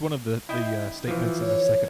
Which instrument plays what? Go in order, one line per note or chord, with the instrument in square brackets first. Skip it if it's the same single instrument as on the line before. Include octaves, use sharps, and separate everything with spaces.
[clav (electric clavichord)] E4 D#5 G5
E3 F3
[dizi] C#5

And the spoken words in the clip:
one of the the uh, statements in the Second